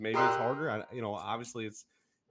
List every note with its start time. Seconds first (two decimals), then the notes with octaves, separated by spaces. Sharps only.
0.14 G4 A#4 D#5 C6 E6 F#6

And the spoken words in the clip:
Maybe it's harder. I, you know, obviously it's